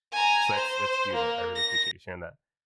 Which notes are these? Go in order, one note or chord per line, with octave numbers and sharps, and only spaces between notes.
G#5 A#5
C5
A#3
A#6